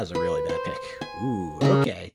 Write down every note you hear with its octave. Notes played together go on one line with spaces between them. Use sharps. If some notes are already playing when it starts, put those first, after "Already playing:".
B4
C5
G#5
C#3 G#4 A#4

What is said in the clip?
was a really bad pick. Ooh, okay.